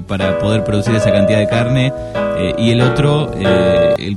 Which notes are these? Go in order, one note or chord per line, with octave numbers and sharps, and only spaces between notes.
G#3 B3 E4 D5
G#3 B3 E4
D#5
D5
D#5
G#3 B3 E4
G#3 B3 E4 D5
A#2 F#3 A3 C#4
A#2 F#3 A3 C#4 D5
D5
D5